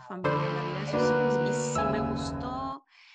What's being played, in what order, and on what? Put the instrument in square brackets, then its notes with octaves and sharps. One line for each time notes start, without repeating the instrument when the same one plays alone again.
[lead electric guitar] D2 [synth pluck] D4 A4 C5 [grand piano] B5
[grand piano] A#3 F#4 B4 [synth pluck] D4
[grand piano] F#1 D#2 E5 [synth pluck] G#5 E6